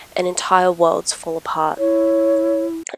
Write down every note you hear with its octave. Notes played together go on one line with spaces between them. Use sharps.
E4 C#5